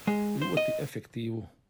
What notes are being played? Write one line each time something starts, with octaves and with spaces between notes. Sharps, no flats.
G#3
C5
D#5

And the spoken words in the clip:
ļoti efektīvu